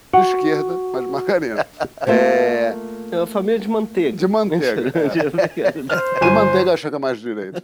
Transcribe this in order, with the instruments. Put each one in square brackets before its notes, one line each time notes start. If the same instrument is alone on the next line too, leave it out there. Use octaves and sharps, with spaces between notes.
[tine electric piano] F#4 [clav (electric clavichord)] F#5
[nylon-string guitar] A3 A#3 F4 E5
[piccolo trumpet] C5 [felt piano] F6
[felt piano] G1 G#5 D#7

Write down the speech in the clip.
De esquerda, mas margarina. é, é uma família de manteiga. De manteiga. É. de manteiga acho que é mais direito.